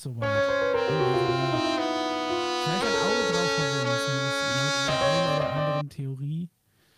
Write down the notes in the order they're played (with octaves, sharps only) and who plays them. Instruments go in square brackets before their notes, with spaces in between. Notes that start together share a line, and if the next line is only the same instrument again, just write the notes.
[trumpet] C#4 [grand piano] C#5
[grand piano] C#5
C5
B4
[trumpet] C4 [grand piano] A#4
[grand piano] G4
F#4
F4
F4
E4
D#4
E4
[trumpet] B3
[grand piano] F4
[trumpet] C#4 [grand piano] A#4
[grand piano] A4
B4
A4
[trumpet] C#4 [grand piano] A4
[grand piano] C#5
[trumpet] C#4
[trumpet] C4 [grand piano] D#5
[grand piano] C#5
C#5
D5
[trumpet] C4 [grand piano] D#5
[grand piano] D5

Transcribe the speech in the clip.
so weit. Ne, weil sie da vielleicht ein Auge drauf haben wollen, zumindest Nicht laut der einen oder anderen Theorie.